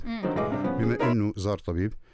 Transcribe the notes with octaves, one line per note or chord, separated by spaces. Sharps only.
D3 D#3 F3 F#3 C4 D#4
F1 B1 A2 G#3 D#5 D6
G2 C3 D4
C#3 F3 B3 C#4
G#4
D#4 A#4 C#5 E5 B5 C6